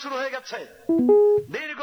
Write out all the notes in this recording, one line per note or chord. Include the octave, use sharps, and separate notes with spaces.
E4
B3
G#4